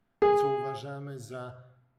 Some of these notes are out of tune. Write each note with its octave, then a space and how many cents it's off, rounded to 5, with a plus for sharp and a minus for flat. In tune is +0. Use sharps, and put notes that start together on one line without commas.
G#4 -20